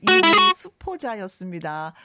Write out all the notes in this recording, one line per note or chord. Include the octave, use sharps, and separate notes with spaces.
F#4
E4
G#4
F#4